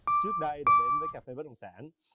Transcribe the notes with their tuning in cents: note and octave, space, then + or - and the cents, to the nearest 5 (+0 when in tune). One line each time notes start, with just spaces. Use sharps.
D6 +0
D6 -15